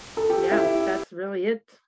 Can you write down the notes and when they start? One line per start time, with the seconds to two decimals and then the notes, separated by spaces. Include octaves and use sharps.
0.17 A4
0.30 G4
0.51 E4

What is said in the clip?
Yeah, that's really it,